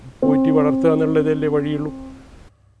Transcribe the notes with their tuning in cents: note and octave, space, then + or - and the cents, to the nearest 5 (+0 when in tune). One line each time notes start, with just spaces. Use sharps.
C4 +25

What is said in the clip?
പോറ്റി വളർത്തുക എന്നുള്ളതല്ലേ വഴിയുള്ളൂ.